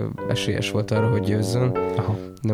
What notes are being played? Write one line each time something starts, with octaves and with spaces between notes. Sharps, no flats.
G2 B4
F#2 A#4
A4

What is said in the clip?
esélyes volt arra, hogy győzzön. Aha. De